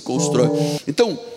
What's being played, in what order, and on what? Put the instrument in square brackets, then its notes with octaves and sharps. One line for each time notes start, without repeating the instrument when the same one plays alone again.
[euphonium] D3 [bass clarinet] E3
[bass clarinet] D#3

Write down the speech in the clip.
constrói. Então,